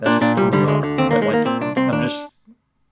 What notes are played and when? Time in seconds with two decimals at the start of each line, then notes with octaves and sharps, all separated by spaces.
0.06 A#2 D4
0.21 A#2 D4
0.37 C2 G3
0.53 D3 G3
0.68 D2 G#3
0.84 D3
0.98 D#2 C4
1.11 A#3
1.15 D#3
1.22 G#3
1.30 D#3 A#3
1.45 A#2 C4
1.61 C2 D4
1.76 C2 C4
1.92 D#2 D4